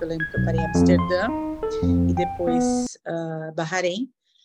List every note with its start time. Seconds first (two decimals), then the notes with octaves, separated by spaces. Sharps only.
0.20 G#6
0.37 B1
0.58 G#5
0.75 F2
0.99 C6
1.29 D#4
1.63 A4
1.82 F2
2.17 G5
2.47 B3